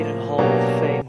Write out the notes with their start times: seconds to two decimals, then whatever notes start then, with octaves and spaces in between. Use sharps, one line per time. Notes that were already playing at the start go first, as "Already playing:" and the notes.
Already playing: A2 F3 A#3
0.38 B2 F#3 A#3 D4 G4